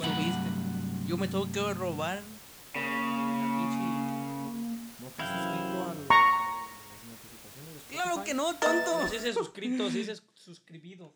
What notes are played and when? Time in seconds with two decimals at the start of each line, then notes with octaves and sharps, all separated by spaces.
0.02 G2 C3 F#3 A3 F#5 B5
2.75 C#3 A#3
5.19 F#2 C3 E3 E4 F5 G5
6.10 A#5 C#6
8.62 G#3 A#3 A#4 B4 D#5 E5 A6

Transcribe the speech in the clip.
subiste. Yo me tengo que robar la pinche. ¿No estás suscrito al, a las notificaciones de Spotify? Claro que no, tonto. No se dice suscrito, se dice suscribido.